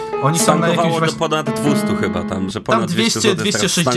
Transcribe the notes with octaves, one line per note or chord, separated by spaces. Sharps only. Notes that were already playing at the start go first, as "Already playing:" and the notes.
Already playing: A4
G#4
A3
A3
G#3